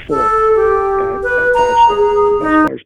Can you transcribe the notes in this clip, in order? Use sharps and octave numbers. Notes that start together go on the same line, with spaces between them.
A4
G4
B4
A#5
G#4
D#4